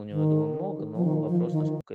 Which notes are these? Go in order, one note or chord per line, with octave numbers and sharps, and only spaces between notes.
D#3
F3
D#3
F3
D#3